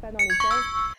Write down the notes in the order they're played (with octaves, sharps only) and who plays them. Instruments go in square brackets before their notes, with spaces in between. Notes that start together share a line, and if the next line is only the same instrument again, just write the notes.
[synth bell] C#7
G#6
C#6
E6